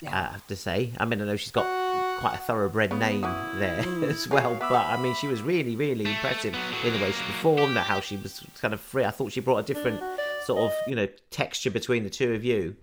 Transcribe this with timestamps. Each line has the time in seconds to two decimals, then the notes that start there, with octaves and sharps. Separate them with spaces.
1.57 F#4 F#5
2.91 C#3 B3
3.23 E3 C#4 E4 F#4 D#6
4.31 F3 F#4 G#4 C#5 F5
4.61 B3 E5 B5 D6 E6
4.74 C5 F#5
6.06 A3
6.54 F#3 B3
6.72 A2 F#3
6.94 F#3 A#3
7.58 G4
9.74 D4
10.01 F#4
10.18 D5
10.56 D#5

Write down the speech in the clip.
uh, I have to say. I mean, I know she's got quite a thoroughbred name there mm. as well, but I mean, she was really, really impressive in the way she performed, that how she was kind of free. I thought she brought a different sort of you know texture between the two of you.